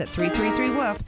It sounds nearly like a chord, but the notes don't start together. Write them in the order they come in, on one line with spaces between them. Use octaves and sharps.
D#4 G4 G#4 A#3 A#4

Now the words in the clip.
at 333 Woof.